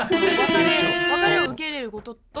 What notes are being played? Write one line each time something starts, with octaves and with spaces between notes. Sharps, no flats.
E4
F4
E4
E4
F4